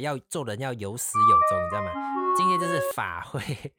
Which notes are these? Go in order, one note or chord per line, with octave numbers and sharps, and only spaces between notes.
D6
D#5
C6
C#4
F#4
C#5